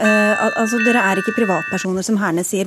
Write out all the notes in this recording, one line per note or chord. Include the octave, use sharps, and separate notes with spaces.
D6 G6 A6 E7
F#6 A#6 E7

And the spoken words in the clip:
Uh, altså, dere er ikke privatpersoner, som Hernes sier.